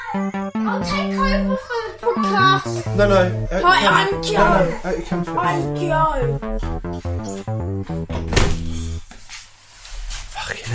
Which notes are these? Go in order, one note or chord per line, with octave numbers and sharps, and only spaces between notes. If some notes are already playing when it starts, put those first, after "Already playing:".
G3
G3
A3
G3
F3
G3
A3
A3
G3
A#2
C#3
A#2
A2
C#3
E3
E3
F3
E3
E3
D3
C#3
D3
C#3
A2
E2
F2
F2
A2
G2
A2
F2
G2
E2
E2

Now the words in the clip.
I'll take over for the podcast. No, no. Out Hi, I'm Joe. No, no, out you come, please. I'm Joe. Fucking